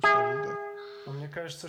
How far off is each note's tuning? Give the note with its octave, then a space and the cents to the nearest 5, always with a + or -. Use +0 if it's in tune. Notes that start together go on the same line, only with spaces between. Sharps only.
G#4 -30 E5 -15